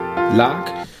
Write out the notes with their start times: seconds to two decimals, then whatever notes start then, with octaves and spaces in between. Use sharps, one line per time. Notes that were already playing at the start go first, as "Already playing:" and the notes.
Already playing: F2 A#3 F4 G4 A4
0.17 F4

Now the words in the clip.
lag,